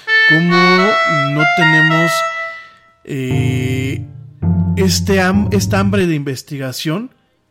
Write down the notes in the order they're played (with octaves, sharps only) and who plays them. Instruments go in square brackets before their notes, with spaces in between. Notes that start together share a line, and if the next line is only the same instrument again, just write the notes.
[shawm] A4
F#4
E5
F5
A#5
E5
[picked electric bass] F#1 A#2 D3
F#2 E3 F3
A#1 E2 G#2 F#3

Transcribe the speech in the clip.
Cómo no tenemos eh, este hambre de investigación,